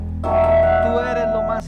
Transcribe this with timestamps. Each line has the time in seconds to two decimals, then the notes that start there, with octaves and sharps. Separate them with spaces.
0.24 D#3 F#3 A3 E5
0.44 E5
0.63 F#5
0.82 E5